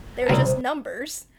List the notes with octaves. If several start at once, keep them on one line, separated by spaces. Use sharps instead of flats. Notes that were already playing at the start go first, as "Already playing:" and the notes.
C5
C2 C#4 C#5
C5